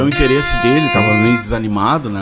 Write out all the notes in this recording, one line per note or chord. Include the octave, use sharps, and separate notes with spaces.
F4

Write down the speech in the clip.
o interesse dele, sim. tava meio desanimado, né?